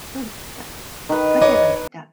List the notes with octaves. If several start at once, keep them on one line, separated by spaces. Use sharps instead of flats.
D#3 B4
F2 C#5 D#5 D6